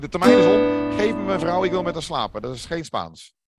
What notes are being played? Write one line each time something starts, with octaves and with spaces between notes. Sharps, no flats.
A2 B3 D4